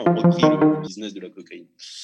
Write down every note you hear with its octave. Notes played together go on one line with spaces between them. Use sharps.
F3
F3
D#3
D#3